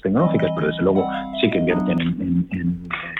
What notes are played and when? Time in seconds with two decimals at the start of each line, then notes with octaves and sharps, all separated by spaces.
0.19 E3 G3 C4 D#5
0.39 D#5
0.58 D#5
0.95 G3 C4 F#5
1.14 F5
1.33 E5
1.51 D#5
1.70 F#3 B3 D4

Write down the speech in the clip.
tecnológicas, pero desde luego sí que invierten en, en,